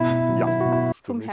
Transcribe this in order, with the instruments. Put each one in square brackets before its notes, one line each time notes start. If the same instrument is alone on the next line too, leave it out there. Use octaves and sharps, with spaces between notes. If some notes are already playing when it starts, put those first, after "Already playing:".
Already playing: [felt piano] B2 [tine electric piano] E4
[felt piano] B2
F#3
[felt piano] B3 [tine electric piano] E4
[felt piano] B2 [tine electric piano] F#4
[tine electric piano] E4